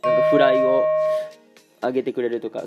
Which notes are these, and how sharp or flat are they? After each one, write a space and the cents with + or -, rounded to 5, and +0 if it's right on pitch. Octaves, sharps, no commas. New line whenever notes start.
D#5 +0 C#6 -35